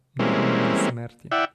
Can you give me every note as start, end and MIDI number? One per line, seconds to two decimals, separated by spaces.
0.19 0.89 52
0.19 0.89 55
0.19 0.89 56
0.19 0.89 58
0.19 0.89 60
0.19 0.89 61
1.32 1.45 64
1.32 1.45 74
1.32 1.45 76
1.32 1.45 78
1.32 1.45 79